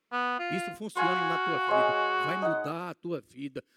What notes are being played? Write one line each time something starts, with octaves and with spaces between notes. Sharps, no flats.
B3
F4
F#4 F5 G#5 C6
G#3 C#5 C6
D#4 F#5